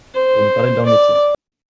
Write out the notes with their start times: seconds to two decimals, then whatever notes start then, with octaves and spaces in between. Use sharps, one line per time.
0.15 C5
0.85 D5